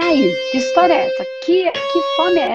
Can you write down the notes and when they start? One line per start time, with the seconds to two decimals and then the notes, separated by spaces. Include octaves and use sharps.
0.03 C5
1.76 C#5